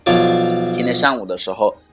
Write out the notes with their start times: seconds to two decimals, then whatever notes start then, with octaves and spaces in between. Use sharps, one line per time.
0.06 B1 F3 F4 C#5 D5